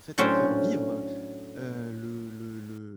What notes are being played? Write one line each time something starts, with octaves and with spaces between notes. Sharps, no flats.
A2 F#3 C#4 D4 C5 G5